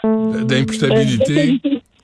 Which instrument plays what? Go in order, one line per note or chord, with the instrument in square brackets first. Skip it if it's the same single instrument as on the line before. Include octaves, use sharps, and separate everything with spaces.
[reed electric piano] A3